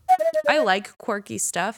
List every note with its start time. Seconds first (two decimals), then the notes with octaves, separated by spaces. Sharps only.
0.09 F#5
0.20 D#5
0.24 E5
0.34 D#5
0.45 D5
0.56 D#5